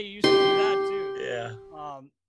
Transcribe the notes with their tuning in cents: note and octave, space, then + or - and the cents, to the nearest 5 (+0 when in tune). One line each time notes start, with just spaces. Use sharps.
G4 +0 C6 +0